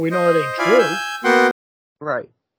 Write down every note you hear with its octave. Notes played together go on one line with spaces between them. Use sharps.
C5 D#5
E4 F4 D5 F5 G#5 B5
G#5 E6 G6
A#3 B3 F#4 F#5 G5 C6